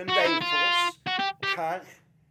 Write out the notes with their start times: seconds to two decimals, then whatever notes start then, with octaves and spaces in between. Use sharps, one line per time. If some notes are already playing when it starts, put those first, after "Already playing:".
0.08 F#4
0.20 D#4
0.24 E4
0.41 F4
1.07 F#4
1.19 G4
1.43 G4